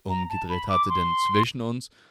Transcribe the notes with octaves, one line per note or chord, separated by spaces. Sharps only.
A#5
A5
B5
D6
C6